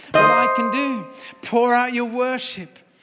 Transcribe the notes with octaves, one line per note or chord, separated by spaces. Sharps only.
C5 D#5